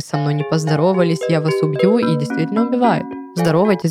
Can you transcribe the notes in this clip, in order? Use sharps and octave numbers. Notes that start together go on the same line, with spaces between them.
C#5 F5 G#5
G#4
C#5 F5 G#5
G4
B4 D#5
G4
B4 D#5
A#3
C#4 F#4
A#3
C#4 F#4
F#4
A4 D5 F5 G#5
F#4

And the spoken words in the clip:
со мной не поздоровались, я вас убью, и действительно убивает. Здоровайтесь